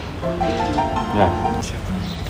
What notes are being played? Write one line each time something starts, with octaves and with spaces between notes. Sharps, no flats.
F3 C5 E5
E5 G5
A#3
F5 A5
D3
G5 A#5
D2 A5 C6
F3 G5 A#5
A#3 G5 A#5